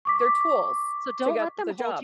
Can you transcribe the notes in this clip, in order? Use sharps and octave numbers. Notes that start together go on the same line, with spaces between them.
C#6 D6 B6